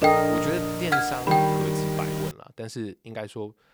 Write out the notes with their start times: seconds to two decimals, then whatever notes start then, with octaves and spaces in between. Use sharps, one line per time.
0.02 A#1 D4 A4 A#4 D#5 G5
0.92 F#5 F6 G#6
1.27 D#3 G3 G5 B5